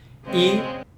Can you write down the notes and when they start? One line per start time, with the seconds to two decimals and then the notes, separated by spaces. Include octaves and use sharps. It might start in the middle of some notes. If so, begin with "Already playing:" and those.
0.24 C#3 G#3 C4